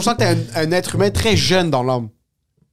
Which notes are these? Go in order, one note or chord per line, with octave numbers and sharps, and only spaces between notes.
A#2
A#2
F2
G2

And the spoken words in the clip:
Je sens que t'es un, un être humain très jeune dans l'homme.